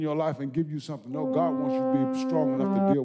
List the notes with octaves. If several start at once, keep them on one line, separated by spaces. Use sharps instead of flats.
C4
G3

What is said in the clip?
your life and give you something. No, God wants you to be strong enough to deal